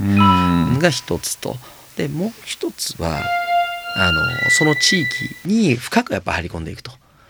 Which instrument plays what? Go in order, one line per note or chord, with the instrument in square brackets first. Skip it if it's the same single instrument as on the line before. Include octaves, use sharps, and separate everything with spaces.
[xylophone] B5 E6 D#7
[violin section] F5
F6
B6